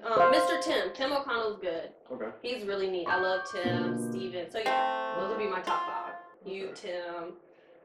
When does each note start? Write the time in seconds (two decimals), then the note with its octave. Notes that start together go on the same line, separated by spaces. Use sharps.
0.17 C5 F5
3.06 C#6 D6 G6
3.64 B2 D3 A#3 B3 F4
4.66 A3 C4
5.67 F4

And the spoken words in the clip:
Um, Mr. Tim. Tim O'Connell's good. Okay. He's really neat. I love Tim, Steven. So yeah, those would be my top five. You, Tim,